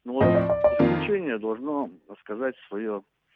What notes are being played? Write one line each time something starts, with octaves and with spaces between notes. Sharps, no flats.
A2 F3 C4 D#5
D5
D5
D5
F2 D#3 A#3 F4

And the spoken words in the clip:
Но вот заключение должно сказать свое